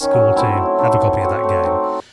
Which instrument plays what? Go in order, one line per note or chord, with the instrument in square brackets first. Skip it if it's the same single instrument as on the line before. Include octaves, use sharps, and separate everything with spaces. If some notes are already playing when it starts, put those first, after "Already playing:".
Already playing: [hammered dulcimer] D#3 C#4
F#3
A3 C4 E4
F#3
A3 D#4
E3
C4 F#4 C#5
A3
C4 D#4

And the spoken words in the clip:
school to have a copy of that game.